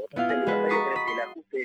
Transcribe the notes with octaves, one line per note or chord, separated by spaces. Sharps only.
B3 E4 F4 F5
G#4
G#3 B3 F#4 B4
A#5 C#6 D#6 A6 B6 C7
B5 D#6 B6
C6